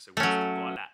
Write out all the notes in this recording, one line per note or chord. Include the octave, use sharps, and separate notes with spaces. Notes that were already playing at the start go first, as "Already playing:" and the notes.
F#3 A3 C#4